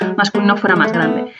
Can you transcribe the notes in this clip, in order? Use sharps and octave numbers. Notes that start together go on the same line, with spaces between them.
F#3 G#3
G#3 A#3
G3
G#3
A3
A#3
A3 B3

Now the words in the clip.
masculino fuera más grande.